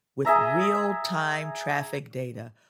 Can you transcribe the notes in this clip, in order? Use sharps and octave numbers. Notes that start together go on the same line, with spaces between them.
G#4 D#5 E5 A#5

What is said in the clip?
with real time traffic data